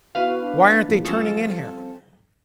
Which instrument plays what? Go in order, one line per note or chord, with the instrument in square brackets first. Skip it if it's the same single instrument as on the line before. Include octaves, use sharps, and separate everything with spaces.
[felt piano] B3 E4 [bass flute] F#4 [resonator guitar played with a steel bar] B4 F5
[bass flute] D4
[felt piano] F2 A2 A#3 [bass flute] F3
[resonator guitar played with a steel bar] F3 C#4 A4 [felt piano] G3 F4 [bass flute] B3
[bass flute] C4